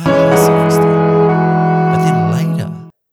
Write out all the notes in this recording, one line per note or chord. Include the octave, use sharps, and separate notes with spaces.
E3 G#3 C#4 C#5
G2 D#4 G#4 F#5
F#4